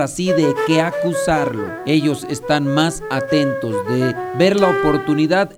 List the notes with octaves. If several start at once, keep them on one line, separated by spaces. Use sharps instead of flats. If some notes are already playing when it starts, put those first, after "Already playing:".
C#5
B4
A4
B4
D5
C#5
B4
A4
E4
F#4
E4
F#4
F#4
A4
B4
C#5
G4
A4
C#5
C#5
B4
A4
E4
F#4
G4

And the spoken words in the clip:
así de qué acusarlo. Ellos están más atentos de ver la oportunidad